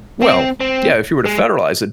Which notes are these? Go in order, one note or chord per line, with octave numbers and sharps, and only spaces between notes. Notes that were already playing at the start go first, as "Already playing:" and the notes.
C4
C4
G#3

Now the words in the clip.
well, yeah, if you were to federalize it.